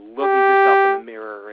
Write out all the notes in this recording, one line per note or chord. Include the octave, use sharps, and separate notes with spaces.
G4